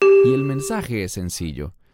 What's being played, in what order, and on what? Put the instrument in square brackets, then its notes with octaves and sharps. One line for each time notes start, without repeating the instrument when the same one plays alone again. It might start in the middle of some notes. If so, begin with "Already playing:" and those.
[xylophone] G4